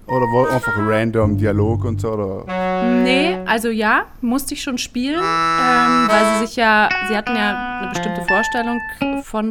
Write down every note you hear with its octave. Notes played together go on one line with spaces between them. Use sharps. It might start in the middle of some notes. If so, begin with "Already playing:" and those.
A#5
D#4
A#4
E4
G1 G2 D4
F#3
E3 E6
A3 E4
F#4
B3
F3
A5
C#4